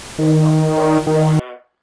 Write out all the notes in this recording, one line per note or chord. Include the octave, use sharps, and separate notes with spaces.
D#3
D#3